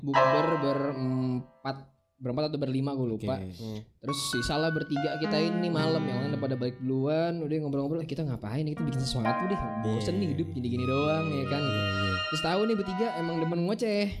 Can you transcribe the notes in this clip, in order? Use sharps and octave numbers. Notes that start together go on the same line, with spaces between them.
C5 D5 E5 G#5 A#5 B5
C#6
F#6
F5
G#3
G3
A#3
D#5 F5 G5 C6 G#6
D#6
D#5 F6
F#5 B5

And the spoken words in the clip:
bukber berempat berempat atau berlima gue lupa. Oke. terus sisa lah bertiga kita ini malam yang lain udah pada balik duluan udah ngobrol-ngobrol "Eh, kita ngapain? Kita bikin sesuatu deh bosen nih hidup gini-gini doang ya kan? gitu. Iya iya. terus tahu nih bertiga emang demen ngoceh.